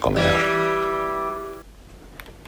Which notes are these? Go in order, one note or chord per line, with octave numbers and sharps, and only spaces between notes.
E3 G3